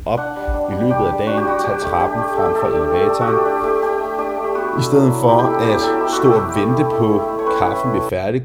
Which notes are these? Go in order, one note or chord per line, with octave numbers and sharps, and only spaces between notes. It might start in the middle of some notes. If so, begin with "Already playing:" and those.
D4 F#5
G3
D4
G3
D4 G4
G3
D4 F#4
G4
G3 F#4
D4 G4
A3
D4 G4
A3
D4 A4
G4
A3 A4
D4
A3
D4 A4
F#4
A3 G4
D4 G4
A3 G4
D4 G4
A3
D4 G4
A3
G4
B3 F#4
E4
F#3
F#3
B3 G4
G4
E4 A4
F#3 G4
F#3 A4
E4 G4
F#4
A3
G4
E4
A3
E4
A3
E4
A3
C#5
C#4 B4
E4
A3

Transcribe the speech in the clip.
op i løbet af dagen. Tag trappen frem for elevatoren. I stedet for at stå og vente på, kaffen bliver færdig,